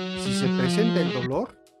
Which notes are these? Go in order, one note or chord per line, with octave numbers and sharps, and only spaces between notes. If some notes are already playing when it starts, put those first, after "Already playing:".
Already playing: F#3
G3
F#3
F3
G#3